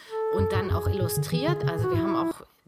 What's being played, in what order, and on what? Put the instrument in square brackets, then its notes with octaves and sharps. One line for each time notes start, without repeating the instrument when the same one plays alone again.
[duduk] A4
[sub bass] F#2
G#2
[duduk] F#4
[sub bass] F#2 [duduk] G#4
[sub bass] F#2
A2
D3
[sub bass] E3 [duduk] G#4
[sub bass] D3
C#3
A2
[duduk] F#4
[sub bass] G#2 [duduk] E4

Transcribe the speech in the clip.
und dann auch illustriert. Also wir haben auch